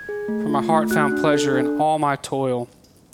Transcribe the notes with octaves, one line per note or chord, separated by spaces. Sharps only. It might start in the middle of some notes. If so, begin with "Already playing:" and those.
Already playing: G#6
G#4
A3
F4
A3
F#4 F#6
D4
A4
D4